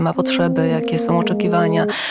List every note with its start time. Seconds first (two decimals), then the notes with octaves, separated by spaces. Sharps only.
0.16 C4
0.69 A#3
1.22 G#3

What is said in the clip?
ma potrzeby, jakie są oczekiwania.